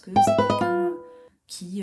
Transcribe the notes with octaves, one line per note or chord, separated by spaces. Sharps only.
G5
E5
B4
D#5
F4